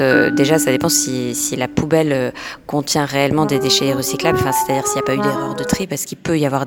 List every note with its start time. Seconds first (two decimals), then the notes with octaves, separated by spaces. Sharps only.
0.11 D4 F#6
3.39 G#3
3.52 G4
3.85 C#4
4.06 G4
4.20 F#4
4.48 A5
4.69 G#5
4.82 G#4
5.15 G#3
5.33 E4
5.55 B4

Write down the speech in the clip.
Euh, déjà, ça dépend si, si la poubelle euh, contient réellement des déchets recyclables. Enfin, c'est-à-dire s'il n'y a pas eu d'erreur de tri, parce qu'il peut y avoir